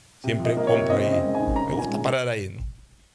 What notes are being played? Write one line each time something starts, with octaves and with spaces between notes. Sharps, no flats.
C3
F3
D#5
A#3
C#5
C3
C4 D#5
C#3
D#5
G#3
G#5
D#2
C#4 A#5
A#2
G#5
G#3